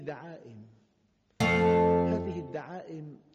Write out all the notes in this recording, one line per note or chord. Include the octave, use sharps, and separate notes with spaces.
F2 A3 F5